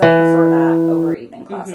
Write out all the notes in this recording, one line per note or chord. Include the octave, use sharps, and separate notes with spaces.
E3